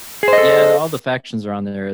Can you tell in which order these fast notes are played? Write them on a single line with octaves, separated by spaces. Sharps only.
G#4 C5 D#5 A4